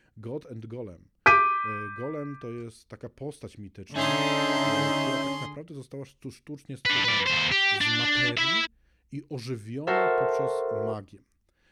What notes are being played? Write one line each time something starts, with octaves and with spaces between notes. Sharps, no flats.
D6 G6 B6 D#7
D3 C#4 D#4 G#4 E5 C6 G6
D4 B4
B4 D5
D#2 C5
G4
D4
E4 E5
F#4 A4 A#4 C5 E5